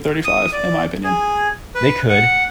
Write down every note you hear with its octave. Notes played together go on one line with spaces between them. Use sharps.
D#6
D5
G#4
B4
F#5